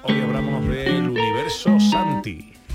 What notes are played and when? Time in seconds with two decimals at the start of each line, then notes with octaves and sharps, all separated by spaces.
0.09 D3 A3 G4 B4
0.86 F3 D4 F#4
1.16 A4 A#4 A#5
1.67 G#3
1.92 G3 D#4 A#5